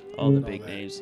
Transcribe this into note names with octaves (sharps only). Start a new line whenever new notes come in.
C#3